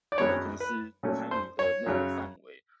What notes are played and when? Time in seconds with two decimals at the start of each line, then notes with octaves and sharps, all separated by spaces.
0.12 D5
0.18 F#2 D#3 G#3 B3 D4 C#5
0.60 B4
1.03 A#2 F#3 A3 C#4
1.31 C5
1.59 C#5
1.86 F#2 C#3 F#3